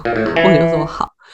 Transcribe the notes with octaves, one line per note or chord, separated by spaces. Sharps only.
A#2
A2
E2
E3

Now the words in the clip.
我就说好。